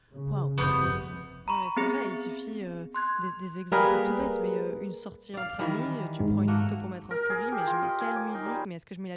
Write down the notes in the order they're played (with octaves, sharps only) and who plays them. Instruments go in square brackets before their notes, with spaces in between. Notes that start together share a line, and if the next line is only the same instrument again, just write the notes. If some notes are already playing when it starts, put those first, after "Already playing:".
[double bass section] C#3
[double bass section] G1 F2 C3 [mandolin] B3 C#6 G6
[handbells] A#5 B5 C#6
B3 C4 G#4 A6
C6 F#6 G#6
[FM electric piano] G3 A#3 G#4 A#4 B4
[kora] D5 F5
D#3 E3 G3
[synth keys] G#2
[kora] A3 A#3 F#4
[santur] A#4
G#4
G4
F4
D#5
G#5
D6
D#4
G3